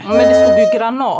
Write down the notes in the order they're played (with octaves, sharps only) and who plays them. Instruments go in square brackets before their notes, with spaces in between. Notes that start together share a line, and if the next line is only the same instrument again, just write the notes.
[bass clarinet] F2 [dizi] D#5